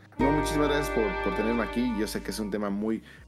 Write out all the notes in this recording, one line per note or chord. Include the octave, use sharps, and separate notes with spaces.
G#1 D4 D#4 F4 G4 A#4 A#5 C#7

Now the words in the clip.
No, muchísimas gracias por, por tenerme aquí. Yo sé que es un tema muy...